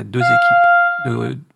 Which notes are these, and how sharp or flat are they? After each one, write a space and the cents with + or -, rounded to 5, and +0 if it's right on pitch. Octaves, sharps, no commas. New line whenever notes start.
F5 -5